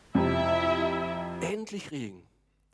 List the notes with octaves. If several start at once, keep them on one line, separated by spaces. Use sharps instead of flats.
F2 C3 E4 E5